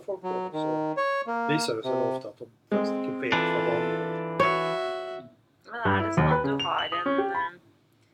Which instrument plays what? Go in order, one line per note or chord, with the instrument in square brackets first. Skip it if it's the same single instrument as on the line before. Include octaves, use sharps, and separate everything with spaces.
[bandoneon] F#3
D#3
C#5
A#3
C3
[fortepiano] G#3 [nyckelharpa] C4
[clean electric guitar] E3 D4 [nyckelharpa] F4 A4
[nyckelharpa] F#4 E5 [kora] C#5
[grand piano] G2
E4
D#2
B4
C#3
F7
F#7
D#6
C#4
G4
B5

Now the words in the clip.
folk på det, så visar det sig då ofta att de faktiskt inte vet vad vanliga ord betyder. Mm. Men är det så att du har en